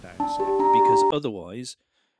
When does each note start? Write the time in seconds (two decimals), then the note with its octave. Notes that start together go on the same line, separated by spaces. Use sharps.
0.20 D4 A5
0.40 G4
0.59 D4 A#5
0.80 G4